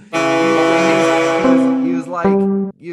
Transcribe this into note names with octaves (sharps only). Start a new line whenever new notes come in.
C#3 E3
C4
G3